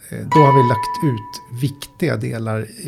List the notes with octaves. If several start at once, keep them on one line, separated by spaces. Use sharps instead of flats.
A4 B5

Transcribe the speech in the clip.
då har vi lagt ut viktiga delar